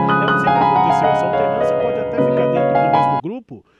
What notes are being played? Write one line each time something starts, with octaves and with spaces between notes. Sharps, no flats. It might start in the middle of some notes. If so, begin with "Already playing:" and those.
Already playing: C#3 F3 G#3 G#5 B5
D#6 F#6
D#6 F#6
F5 G#5
A#5
G#5 B5
F#5 A#5
F5 G#5
D#5 F#5
C#5 F5
B4 D#5
B4 D#5
C#3 F#3 A#3 B4 D#5
B4 D#5
C#5 F5
F5 G#5
G#5 B5